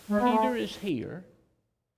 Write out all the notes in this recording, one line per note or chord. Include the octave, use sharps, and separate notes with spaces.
G#3
B3
A3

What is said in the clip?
Peter is here,